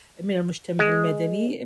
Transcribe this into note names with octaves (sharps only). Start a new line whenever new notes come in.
G#3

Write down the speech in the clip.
من المجتمع المدني.